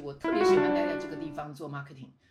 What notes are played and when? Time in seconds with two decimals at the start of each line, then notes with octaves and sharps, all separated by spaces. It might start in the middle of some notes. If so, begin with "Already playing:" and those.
0.24 E4
0.33 F4
0.41 F#4
0.49 G3
0.57 D4